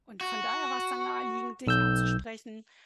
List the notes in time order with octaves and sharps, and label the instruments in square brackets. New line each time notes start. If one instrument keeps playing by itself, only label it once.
[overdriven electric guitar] F#4
[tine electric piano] B1 E6 G6